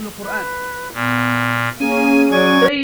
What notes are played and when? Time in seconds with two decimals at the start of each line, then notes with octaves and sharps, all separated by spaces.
0.25 B4
0.94 A#2 B3
1.80 A#3 C#4 G#4 G#5 D#7
2.31 F#3 D5 C#6 G#6